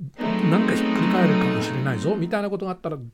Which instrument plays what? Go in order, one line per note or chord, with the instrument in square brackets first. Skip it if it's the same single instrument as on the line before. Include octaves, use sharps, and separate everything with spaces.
[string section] F#3 G#3 A3 B3 C4 D#4